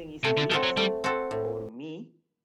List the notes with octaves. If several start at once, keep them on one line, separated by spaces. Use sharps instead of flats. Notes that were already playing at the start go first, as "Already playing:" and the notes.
C3 A3
D3
D#3 C4 F#4 A4
F#3
G3 A3
C4 F#4 A4
A2